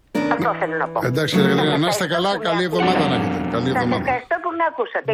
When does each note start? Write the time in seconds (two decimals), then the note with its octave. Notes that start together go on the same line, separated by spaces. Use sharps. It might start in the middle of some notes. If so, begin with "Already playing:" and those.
0.15 D#2 C3 B3 C#4 D4 A#4
0.42 E3
1.32 C#3 F3 F#3 A3 A#4
2.80 F2 B2 F#3 G3 D4 F#5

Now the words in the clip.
Αυτό θέλω να πω. Εντάξει κύριε Κατερίνα, Σας να είστε ευχαριστώ καλά, που με καλή εβδομάδα ακούσατε. να έχετε. Καλή Σας εβδομάδα. ευχαριστώ που με ακούσατε.